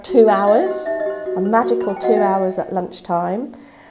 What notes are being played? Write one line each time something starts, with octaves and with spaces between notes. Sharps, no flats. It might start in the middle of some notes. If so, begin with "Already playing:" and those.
F#4
C5 E5 G5
D#4 D#5 F#5
G4 C5
D#4 E5
D#5
G4 C5
F#4
C5
F#4
B5
C5
A5
G5
F#4 D#5 F#5
E5 G5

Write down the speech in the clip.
two hours, a magical two hours at lunchtime,